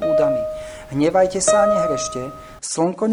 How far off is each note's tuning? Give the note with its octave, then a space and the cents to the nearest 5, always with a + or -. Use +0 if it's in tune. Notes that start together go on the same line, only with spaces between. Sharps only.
D#5 +0
D#5 +20